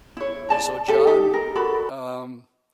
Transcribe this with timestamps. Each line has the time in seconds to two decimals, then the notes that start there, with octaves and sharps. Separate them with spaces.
0.17 E4 C#5
0.49 D5 A5 A#5
0.88 G4 A4 E5
1.07 D#4 G4
1.34 A#4
1.55 F#4 A4 D5 B5